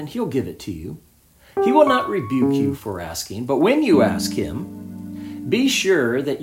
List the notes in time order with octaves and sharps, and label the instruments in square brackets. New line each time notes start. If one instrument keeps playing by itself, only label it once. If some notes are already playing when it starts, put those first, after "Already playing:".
[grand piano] G4
C#6
C#3
[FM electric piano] G2 F#3 G#3 A#3 D4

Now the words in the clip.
and He'll give it to you. He will not rebuke you for asking, but when you ask Him, be sure that